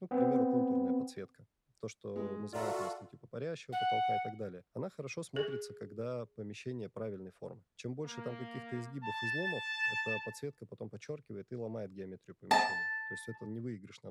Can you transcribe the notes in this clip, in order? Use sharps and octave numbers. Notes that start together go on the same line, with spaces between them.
B3 C4
G#3
F4 F#4 A4 D5 E5 A#5
F#5
G#4
A#3
A5
A5